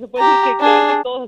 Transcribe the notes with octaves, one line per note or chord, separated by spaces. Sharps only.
G4 A#5
D4 G#4